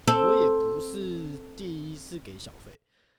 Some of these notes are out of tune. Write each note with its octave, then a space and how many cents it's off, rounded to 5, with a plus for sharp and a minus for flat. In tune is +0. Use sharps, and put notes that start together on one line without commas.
C4 +10 A4 +0